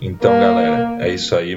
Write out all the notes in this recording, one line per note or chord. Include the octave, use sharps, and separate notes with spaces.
A#3